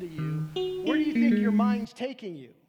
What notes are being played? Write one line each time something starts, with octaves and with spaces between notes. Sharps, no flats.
D#3
F#4
D#4
A#3
G#3